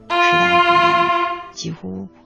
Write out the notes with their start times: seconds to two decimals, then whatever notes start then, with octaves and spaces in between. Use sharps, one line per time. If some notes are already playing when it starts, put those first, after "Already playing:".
0.10 F4